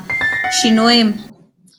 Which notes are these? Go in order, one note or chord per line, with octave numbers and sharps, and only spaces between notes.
C7
A6
A#6
F#5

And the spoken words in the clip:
השינויים.